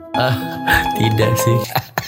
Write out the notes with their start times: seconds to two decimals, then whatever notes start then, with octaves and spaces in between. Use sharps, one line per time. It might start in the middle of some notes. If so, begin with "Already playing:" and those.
Already playing: E4
0.14 C3 G#5
0.41 E3
0.68 E3 G#5
0.86 G#5
0.95 G#3
1.04 G#5
1.21 E3 C5
1.39 C5
1.48 G#3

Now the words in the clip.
Eh, tidak sih.